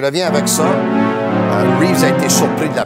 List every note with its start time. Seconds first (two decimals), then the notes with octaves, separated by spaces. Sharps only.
0.22 A#2 F#3 A3
0.56 C3 F#3 A3 C#4
0.89 A2 A3 C#4
1.23 A2 F#3 C4 D#4
1.57 C3 F#3 C4 D#4
1.90 C#3 F3 C4
2.25 A#2 F#3 A3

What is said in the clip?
reviens avec ça. Euh, Reeves a été surpris de la